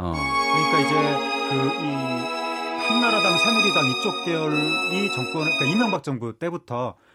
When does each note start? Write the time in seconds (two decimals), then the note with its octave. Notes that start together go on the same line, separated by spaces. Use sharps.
0.12 A#3 C#4 G#4 C#6
1.00 D#6
1.88 B3 E4 G#4 E6
2.77 D#6
3.65 A#3 C#4 F#4
4.53 E6
5.41 A#3 C#4 E4 D#6